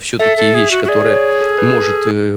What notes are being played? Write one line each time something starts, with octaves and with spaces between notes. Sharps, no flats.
A4 E5
A4
G#4
F#4
F#4
G#4 D5
C#5
A4
B4
A4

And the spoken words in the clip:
все-таки вещь, которая может э,